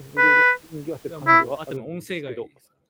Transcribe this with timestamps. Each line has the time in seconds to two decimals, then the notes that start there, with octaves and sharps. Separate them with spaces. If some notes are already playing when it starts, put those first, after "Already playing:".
0.18 B4
1.28 E4